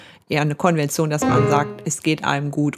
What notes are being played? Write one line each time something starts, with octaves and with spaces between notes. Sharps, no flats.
C4
B2
G#3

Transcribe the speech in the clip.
eher eine Konvention, dass man sagt, es geht einem gut.